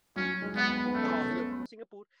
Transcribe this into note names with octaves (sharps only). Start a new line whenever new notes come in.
F#3 C#4
G#3
B3
B3
B3
A3 C#4